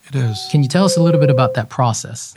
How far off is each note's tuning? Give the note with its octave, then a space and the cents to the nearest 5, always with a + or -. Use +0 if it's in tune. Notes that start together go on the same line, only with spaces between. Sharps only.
F#4 +30
C5 -15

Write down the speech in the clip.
It is. Can you tell us a little bit about that process?